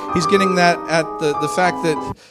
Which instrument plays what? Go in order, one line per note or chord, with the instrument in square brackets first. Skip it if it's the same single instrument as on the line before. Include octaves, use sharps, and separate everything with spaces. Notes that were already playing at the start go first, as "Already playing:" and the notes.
Already playing: [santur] G3 D4 [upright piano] C6
[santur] G4 [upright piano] D#6
[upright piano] D6
D#6
[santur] G3
D#4
G#3
[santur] G#3 [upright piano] D6
[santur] C4 [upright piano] B5
[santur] G3 [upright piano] B5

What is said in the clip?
He's getting that at the, the fact that